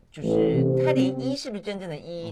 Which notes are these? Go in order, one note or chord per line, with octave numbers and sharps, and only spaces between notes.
A1
C3
C4